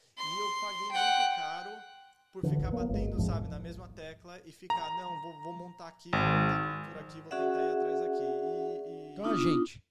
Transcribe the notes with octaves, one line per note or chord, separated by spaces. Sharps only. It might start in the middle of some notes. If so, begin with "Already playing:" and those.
C6
F#5 G5
D3 E3
G#1 C#2
F#3 A#3 B3
G1 G#3
B1 F2 A2 F3
A#5
G#1
C#4 F#4 G#4 D5 E5 F#5
B3 D4 D#4 F4